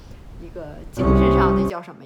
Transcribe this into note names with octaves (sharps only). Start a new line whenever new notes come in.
C2 C#4